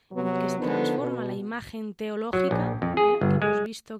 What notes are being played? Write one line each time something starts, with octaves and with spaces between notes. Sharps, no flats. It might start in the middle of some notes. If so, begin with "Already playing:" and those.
C3 F#3 B3
D3 D#3 F3 B3
B2
F#3
A#1
F2
G#4
G1
G#3